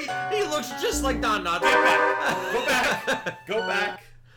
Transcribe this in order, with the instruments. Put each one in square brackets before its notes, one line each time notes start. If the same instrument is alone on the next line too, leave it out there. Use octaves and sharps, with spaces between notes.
[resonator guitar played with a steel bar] C3 C#5 F#5
[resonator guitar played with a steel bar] C#4 [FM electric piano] F#6
[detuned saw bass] A#1 [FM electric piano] D4
[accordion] D#4 G4 B4 C5 D5
C3 F#3
A5
F#3 F#6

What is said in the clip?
He, he looks just like Don Knotts. get back, go back, go back.